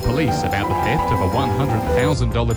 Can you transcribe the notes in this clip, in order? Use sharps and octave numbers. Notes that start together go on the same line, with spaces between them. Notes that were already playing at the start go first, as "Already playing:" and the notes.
Already playing: D#2 B3
D3 G5
F3 B5
G#5
G5
G#5
B3 B5
G2 G#5
G2 G5
B4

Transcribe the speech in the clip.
Police about the theft of a $100,000